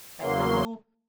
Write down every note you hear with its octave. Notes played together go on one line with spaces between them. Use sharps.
E2 C#3 F#3 A#3 C6